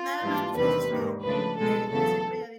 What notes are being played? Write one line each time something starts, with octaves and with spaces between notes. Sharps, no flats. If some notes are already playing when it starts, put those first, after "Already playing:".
Already playing: F4
G#2 E3 G3 A#3 D4
E2 C3 D#3 G3 C4 B4
G#2 D#3 G3 A#3
C#2 C#3 F3 A3 D4 B4
C2 B2 G#3 A4
E2 C#3 F#3 A4